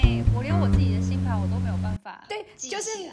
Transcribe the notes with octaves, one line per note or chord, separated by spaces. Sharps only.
A#2
A2
G2
F#2